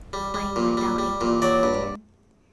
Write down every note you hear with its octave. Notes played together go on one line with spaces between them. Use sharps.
G3
G3
A#2
G3
G3
A#2
F#3 D5
G2